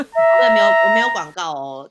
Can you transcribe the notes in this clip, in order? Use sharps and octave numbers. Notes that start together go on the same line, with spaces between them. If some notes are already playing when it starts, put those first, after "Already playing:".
E5 A#5